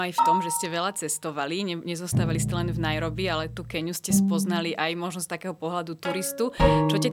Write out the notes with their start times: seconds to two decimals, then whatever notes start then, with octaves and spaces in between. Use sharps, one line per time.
0.18 A#5 E6
2.12 A#1 D3 G#3
4.10 G3
6.05 C#4
6.60 D#3 E3 D#4 A#4 C#5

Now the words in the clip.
aj v tom, že ste veľa cestovali. Ne, nezostávali ste len v Nairobi, ale tú Keniu ste spoznali aj možno z takého pohľadu turistu. Čo te